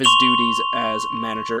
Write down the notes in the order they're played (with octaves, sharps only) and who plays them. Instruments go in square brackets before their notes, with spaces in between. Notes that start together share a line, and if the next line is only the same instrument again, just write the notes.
[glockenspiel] C6 C#6 F7 G7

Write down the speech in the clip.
his duties as manager